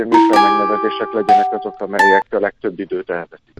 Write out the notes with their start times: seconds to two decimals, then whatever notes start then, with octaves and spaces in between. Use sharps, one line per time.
0.12 E4 A#5
0.33 G4 G#5
1.29 F#5
1.99 A5